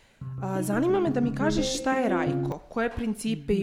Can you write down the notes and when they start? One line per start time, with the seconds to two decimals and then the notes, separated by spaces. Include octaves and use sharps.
0.21 C3
0.38 C3
0.55 D#4
0.72 D#4
0.90 G#3
1.06 C#3
1.24 C#3
1.40 G#3
1.58 C4
1.75 C4
1.92 C4
2.09 F4
2.26 C#3